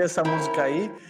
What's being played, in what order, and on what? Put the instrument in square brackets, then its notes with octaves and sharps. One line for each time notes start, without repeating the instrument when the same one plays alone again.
[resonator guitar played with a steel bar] C4 C#4 E4 A#4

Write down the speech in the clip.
essa música aí,